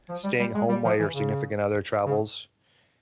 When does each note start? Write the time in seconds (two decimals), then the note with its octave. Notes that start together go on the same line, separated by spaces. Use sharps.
0.09 F3
0.24 G3
0.39 G3
0.54 G#3
0.69 G3
0.84 F3
0.99 E3
1.14 C#3
2.06 C#3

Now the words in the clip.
staying home while your significant other travels,